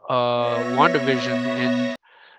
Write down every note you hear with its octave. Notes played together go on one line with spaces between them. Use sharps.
B3 C#5 E5 A#6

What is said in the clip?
uh WandaVision, and